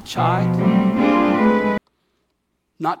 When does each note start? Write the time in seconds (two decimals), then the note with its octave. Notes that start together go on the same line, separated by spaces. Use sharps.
0.15 B2 F3
0.55 C3 F#3 G3 A3 C4
0.97 G3 A#3 C4 D4 F4 G#4
1.35 G#3 A3 B4